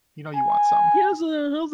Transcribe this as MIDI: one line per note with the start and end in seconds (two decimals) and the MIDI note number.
0.35 1.17 80